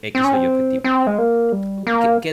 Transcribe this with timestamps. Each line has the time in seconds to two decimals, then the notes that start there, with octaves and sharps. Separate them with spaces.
0.15 C4
0.24 C#4
0.33 C4
0.84 C4
1.07 G#3
1.18 A#3
1.52 G3
1.87 A#3